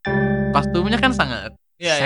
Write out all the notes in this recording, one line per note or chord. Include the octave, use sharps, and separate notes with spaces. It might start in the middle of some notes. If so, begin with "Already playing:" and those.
C#2 G3 G5 A6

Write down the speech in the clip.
kostumnya kan sangat Iya, iya.